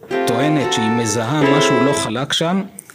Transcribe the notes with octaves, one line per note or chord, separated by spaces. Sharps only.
A3 C4 F4 G4
F#4 A4 A#5
C4 E4 G#4 A4 C#5